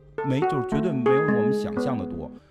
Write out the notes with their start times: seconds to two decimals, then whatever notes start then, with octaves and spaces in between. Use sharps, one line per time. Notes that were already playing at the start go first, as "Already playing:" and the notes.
0.18 A4
0.42 F#4
0.72 A3
1.06 G#4
1.28 G#3
1.77 B3